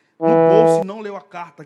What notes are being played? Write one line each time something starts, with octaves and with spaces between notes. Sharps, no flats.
E3